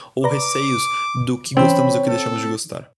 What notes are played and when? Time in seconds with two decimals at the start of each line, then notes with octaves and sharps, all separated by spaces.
0.24 B4 D5 A#5 D6
1.57 E3 C4 C#4 C#5 B5
2.08 A4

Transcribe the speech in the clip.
ou receios do que gostamos e que deixamos de gostar?